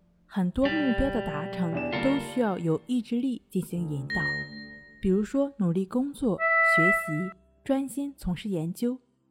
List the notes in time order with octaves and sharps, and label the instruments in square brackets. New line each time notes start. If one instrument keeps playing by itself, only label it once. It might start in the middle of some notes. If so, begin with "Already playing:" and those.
[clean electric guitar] B1 G3
[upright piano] E2 D4 E7
[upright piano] D3 G3 A#3 [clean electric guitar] F4 A4 A#4
[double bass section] D2
[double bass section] D2 [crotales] A#6
[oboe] E5